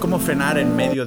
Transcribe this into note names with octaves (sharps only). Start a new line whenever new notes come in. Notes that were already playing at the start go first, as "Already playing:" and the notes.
Already playing: C3 A3
F3
B3 D4
C4 D4